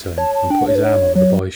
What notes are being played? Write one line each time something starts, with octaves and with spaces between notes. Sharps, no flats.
C#5 A5
A5
D4 G5
F#5
C#5
B4
C#5
F#3 C#5